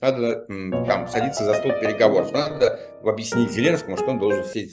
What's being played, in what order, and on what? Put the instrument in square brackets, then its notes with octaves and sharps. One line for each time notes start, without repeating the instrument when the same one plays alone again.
[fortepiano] B1 A#2 F3 C#5
D5
F#5
F5
E5
D#5
D5
D#5
C3 E3 G#3 B3 D4
D#5
D5
A#4
A#1 A#2 G3 A#4
A4
G#4
C5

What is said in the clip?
надо там садиться за стол переговоров. Надо объяснить Зеленскому, что он должен сесть